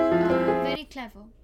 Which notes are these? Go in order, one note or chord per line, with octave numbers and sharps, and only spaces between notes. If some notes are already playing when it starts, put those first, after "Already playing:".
Already playing: C4 E4 G#4
F3
C4
G#4